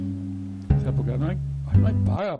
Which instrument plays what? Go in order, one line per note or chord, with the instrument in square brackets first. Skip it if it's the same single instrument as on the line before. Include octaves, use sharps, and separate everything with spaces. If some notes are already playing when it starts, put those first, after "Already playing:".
Already playing: [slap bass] G2 G3 C#4
C#2 C#3 G#3
G2 G3 B3